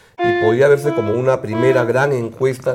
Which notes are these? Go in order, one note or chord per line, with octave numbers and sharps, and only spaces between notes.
F4
E4
E4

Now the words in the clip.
y podía verse como una primera gran encuesta